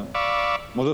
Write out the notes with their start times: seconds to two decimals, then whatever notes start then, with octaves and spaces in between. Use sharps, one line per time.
0.15 D5 F5 B5 C#6 D6 E6